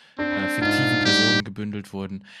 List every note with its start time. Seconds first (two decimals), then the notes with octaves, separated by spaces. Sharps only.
0.18 C4 D4
0.61 G#2 F4
1.05 G3 G4